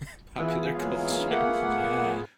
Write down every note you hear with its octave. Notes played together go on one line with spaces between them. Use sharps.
E3 B3 F4 G#4
E3 F#3 G#3 F5
A3 A#3 F#5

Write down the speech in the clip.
popular culture yeah.